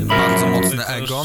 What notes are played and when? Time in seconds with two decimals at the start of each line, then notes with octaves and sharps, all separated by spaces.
0.10 F#2 F3 A4 A#4 E5 B5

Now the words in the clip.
bardzo mocne ego,